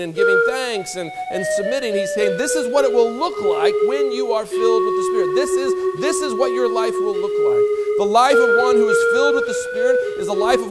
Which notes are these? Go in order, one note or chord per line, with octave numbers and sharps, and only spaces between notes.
A#4
F#5
D#5
D5
D5
B4
B4
G#4
F#4
F#4
G#4
A#4
G#4
A#4
B4
B4
G#4
F#4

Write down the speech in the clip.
and giving thanks and, and submitting, he's saying, This is what it will look like when you are filled with the Spirit. This is, this is what your life will look like. The life of one who is filled with the Spirit is the life of